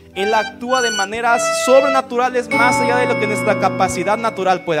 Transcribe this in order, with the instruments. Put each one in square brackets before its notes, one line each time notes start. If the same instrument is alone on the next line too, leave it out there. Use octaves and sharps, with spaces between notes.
[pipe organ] G5
F#6
E5
[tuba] B2 [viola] F3 C#5 [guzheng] C#4 D4 A4 [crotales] C#7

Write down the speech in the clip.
Él actúa de maneras sobrenaturales más allá de lo que nuestra capacidad natural puede